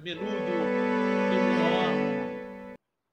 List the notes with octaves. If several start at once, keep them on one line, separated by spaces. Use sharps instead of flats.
G3 B3 A4 B4 C#5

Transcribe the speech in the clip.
Menudo, dominó. É...